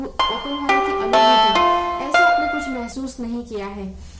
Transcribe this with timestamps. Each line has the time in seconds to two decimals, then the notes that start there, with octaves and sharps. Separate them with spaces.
0.19 C6
0.69 G4
1.13 A3
1.55 F4
2.14 F5